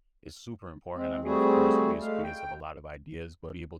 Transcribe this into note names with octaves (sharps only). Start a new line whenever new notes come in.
G#3 C4
G3 A3 C4 F#4 G#4
G#3 A3 F5
G5